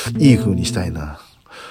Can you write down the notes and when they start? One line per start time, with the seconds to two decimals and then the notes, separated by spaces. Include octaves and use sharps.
0.06 A#2
0.15 A3
0.25 B2
0.34 A#2